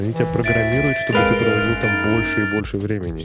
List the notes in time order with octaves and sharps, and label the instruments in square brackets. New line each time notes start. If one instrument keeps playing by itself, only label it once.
[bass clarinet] E3
[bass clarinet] D2 [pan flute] E5 [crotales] A6 D7
[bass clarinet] F2 [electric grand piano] G#3 B4 F5 [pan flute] A#4 [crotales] F6 F7
[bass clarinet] F#2
[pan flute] D#4 [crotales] A6 D7